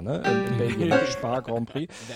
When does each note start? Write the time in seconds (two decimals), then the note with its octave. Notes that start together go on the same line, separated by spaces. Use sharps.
0.24 G3 G4
0.91 C#4 C5 C#5 F#5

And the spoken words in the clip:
ne? In, in Belgien, nicht Spa Grand Prix.